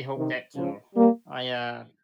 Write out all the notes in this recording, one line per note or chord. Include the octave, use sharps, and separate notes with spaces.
C3 D#3
C#3 F3
G3 A#3